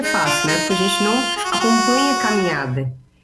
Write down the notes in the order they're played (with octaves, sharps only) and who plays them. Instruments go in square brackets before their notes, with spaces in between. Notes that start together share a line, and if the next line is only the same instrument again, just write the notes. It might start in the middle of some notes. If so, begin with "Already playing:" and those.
[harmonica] G#3 D#4
D4 F4
G#3 D#4
F4
G#4
F#4
F4
F#4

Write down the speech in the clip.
é fácil, né? Porque a gente não acompanha a caminhada.